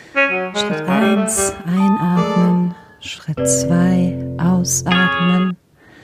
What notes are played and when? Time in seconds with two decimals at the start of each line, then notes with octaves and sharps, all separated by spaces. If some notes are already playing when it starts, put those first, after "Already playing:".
0.16 C#4
0.30 F#3
0.54 G#3
0.70 D#3
0.88 C#3
1.00 G3
1.16 A3
1.36 G3
1.77 A5 D#6
2.16 F3 G#3 A3 A4 A#4 D5
3.37 F1 F2 C3 B4 D5
4.92 G#4 C#5 F6 G#6 A6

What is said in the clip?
Schritt eins einatmen, Schritt zwei ausatmen,